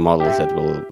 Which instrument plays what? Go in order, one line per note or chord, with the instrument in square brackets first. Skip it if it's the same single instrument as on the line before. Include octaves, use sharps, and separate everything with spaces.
[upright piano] G4 E5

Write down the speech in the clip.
models that we'll